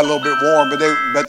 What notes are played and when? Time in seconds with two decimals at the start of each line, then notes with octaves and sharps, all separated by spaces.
0.02 A#5 F#6 F#7 G7
0.22 A#5 E6 G6 D7
0.58 E7 G7
0.85 D#6 E6 G#6 B6 C7